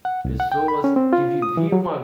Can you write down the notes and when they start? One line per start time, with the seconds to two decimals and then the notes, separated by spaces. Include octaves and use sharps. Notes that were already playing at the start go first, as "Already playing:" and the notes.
0.05 F#5
0.25 C2
0.40 F#5
0.52 G5
0.68 B5
0.84 C#4
0.96 C4
1.13 F4
1.42 D#6
1.57 E3
1.72 F#3